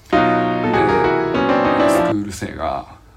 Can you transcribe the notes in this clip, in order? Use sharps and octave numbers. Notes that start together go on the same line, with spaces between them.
B2 F#3 D#4 F4
A4
C3 E3 F#4 G#4
G#4 A#4
E4 F#4
A#2 F#3 B3 C#4
C4 D4
C#4 D#4
D4 E4
F3